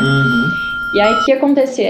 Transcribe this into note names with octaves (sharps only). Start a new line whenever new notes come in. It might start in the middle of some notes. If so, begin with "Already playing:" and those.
Already playing: F6
E6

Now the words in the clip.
Uhum. E aí, o que acontecia?